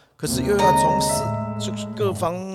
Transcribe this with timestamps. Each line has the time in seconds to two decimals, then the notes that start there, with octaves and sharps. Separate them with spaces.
0.22 D#2 C3
0.59 D3 G#3 C#5 D#5 A#5
1.09 A2 G#3 E5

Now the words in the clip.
可是又要从四这各方